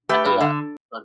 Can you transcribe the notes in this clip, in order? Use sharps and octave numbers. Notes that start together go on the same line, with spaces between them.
A3 G4 B4
G2
D3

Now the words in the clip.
mereka ya luar